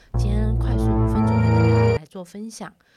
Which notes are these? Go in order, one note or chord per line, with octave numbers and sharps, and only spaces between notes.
A#1
A2
E2 A2 A#4 D7